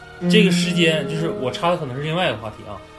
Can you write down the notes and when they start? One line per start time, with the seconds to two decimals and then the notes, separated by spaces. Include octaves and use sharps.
0.21 F3
0.63 G#3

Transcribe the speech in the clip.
这个时间就是我插的可能是另外一个话题啊，